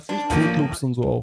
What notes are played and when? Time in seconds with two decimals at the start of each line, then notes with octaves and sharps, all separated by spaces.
0.09 D4
0.30 A2 F3 A#3